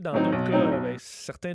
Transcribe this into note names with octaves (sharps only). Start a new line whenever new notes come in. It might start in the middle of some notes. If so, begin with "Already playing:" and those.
A2 F#3 C4 D#4
B1
A2 F#3 C4 D#4
B1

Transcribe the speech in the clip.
Dans d'autres cas, ben, certains